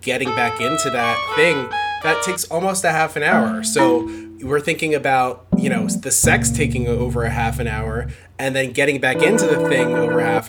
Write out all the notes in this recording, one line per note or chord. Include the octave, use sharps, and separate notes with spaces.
A4
E5
D5 C#6
A4 B4
G#5
A#4 D5
A3
E4
F3 G3 A3 B3
C#2 A#2 C#3 A#3
E3 D4 B4